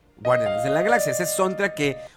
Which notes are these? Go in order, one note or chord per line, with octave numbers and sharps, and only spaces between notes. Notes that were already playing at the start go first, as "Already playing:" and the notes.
D#5
F5
D#5
D5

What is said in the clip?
Guardianes de la Galaxia. Ese soundtrack que